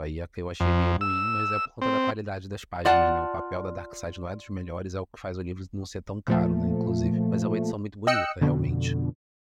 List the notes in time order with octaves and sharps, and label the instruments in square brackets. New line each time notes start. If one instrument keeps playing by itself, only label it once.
[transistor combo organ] F2
E6
C4
[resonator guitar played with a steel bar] F4 D5 F#5 A5
[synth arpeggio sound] A#2 F3 A3
D#5 G5 E6 F#6 C#7
F2 B2 D3